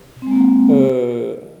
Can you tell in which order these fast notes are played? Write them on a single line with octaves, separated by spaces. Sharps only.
C4 G#3 A#3